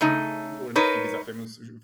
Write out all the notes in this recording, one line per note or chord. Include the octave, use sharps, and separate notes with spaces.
C#3 A3 D#4
D#4 A#4 B4 C#5